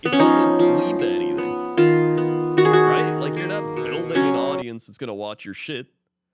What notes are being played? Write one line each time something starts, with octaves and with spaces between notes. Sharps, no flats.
B3
C#4
F3 D#4
F3
F3
B3
D#3 F4
B3
D#3 F#4
G#4
F#4
D#3
A#3
B2
F#3 C#4